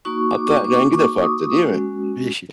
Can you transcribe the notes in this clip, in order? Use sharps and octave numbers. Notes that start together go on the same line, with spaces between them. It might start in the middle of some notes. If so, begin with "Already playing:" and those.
A#3 D#4 F#4 C#6
D6
C#6
D6
C#6
D6
D#6
G#3 C#4 F#4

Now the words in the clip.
Hatta rengi de farklı değil mi? Yeşil.